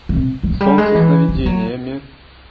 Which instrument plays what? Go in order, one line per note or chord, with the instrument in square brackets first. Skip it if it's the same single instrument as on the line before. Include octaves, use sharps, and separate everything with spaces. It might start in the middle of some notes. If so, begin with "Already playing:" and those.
[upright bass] C3
F#3
G3
G#3
E3
E3
G3
F#3